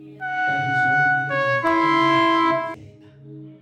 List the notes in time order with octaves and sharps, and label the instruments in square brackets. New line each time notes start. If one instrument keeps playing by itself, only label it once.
[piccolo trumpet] F#5
C#5
[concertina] E4 [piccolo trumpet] C6